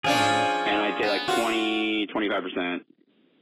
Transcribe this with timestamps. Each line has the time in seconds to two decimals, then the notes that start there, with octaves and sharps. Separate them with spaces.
0.04 F3 C#4 D4 G#4 F5
1.03 B3
1.28 F4 F#4